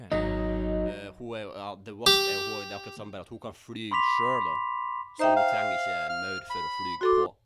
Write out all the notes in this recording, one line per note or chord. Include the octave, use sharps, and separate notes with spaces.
G#1 F#3 D#4 D#5
G4
B5 C6 D6 B6 F7
D#4 C5 E5 G5
F5
F6
B5
F#4 A4 C6 D6